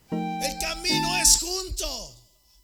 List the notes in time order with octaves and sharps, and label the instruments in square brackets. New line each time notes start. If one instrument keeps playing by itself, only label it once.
[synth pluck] F3 A3 D#4 A#4 [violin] G5
[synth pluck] D#3 A3 C4 D#4 [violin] A5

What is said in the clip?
El camino es junto.